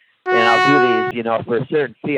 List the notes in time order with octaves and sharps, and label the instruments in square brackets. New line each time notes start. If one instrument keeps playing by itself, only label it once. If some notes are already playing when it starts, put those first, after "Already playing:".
[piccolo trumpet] F#4